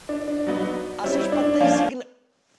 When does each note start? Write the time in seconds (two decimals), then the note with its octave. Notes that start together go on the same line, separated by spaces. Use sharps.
0.09 D4
0.28 D4
0.47 F#3 B3 D#4
1.04 G3 C4 C#4 E4
1.32 D4
1.60 F3 A#3 C#4 F4